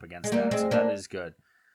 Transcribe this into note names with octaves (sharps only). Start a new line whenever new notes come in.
G#3
G3 A#3
G#3 C4
A#3 D4